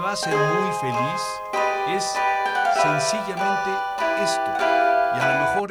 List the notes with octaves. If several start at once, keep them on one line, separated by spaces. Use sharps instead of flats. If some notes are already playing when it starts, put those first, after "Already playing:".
Already playing: C5 D#5
G5
G#4 C5 D#5 G#5
G#4 C5 D#5
G4 B4 D5 D#5
G4 B4 D5
G5
F#5
F5
G4 B4 D5 E5
G4 B4 D5
E4 G4 B4 D5
F#5
E4 G4 B4 D5 F5
E4 G4 B4 D5 F#5